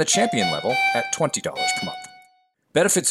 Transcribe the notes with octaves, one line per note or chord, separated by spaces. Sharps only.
F5
F#5
G5
F#5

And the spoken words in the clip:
the champion level at $20 per month. Benefits